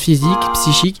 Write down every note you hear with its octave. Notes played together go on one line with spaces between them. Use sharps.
A#3 F4 G#4 C6
G#5
G5
F5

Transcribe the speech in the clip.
physiques, psychiques